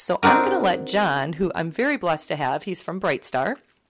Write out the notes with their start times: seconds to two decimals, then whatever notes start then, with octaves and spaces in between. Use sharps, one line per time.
0.23 C4 D4 D#4 F#4 A#4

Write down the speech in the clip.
So, I'm going to let John, who I'm very blessed to have, he's from BrightStar.